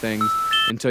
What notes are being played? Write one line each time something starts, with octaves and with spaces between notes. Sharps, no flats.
E6
A6 E7 G7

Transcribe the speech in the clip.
things until